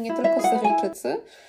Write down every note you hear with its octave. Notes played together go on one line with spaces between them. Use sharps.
E4
E4 E5
G#4 F#5
B4
G#5
E4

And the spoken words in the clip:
nie tylko Syryjczycy,